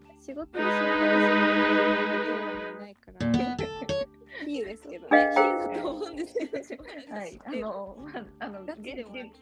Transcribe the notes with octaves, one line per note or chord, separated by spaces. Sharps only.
G#3 D#4 B4
A#2
B3
A4
C#5
D4 G#4 B4 D#5 F5 G5
G#4 A#4 C5 F5 G5 A#5